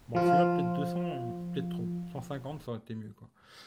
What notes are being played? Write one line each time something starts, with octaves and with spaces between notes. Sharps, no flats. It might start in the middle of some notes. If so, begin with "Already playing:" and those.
F3 F4